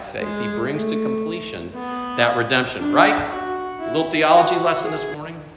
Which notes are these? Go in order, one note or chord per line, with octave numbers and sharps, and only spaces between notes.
G#3
A3
B3
D4
F#4
E4
F#4
G#4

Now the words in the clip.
faith. He brings to completion that redemption, right? A little theology lesson this morning